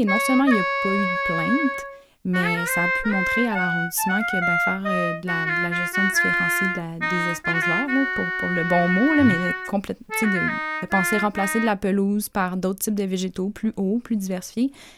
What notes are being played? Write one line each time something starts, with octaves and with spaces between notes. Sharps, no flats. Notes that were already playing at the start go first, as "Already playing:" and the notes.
C#5
D#5
C#5
F#4
A4
A#4
C5
A#4
C5
A5
F#5
A5
F#5
F5
F#5
F5
D#5
F#4
F#4
F4
F4
F#4
F4
D#4
F4
F#4
F4
F#4
A4
F#4
F4
D#4
F4
D#4